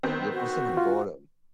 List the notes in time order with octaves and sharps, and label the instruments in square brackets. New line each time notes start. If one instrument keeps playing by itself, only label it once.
[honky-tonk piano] D#3 B3 C4
[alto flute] F#4
[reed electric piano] F4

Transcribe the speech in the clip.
也不是很多人。